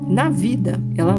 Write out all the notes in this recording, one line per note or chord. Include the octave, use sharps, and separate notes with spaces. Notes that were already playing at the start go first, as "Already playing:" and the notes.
Already playing: C#3 G#3 C#4 D4
B2 G#3
A2 C#4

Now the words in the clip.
Na vida, ela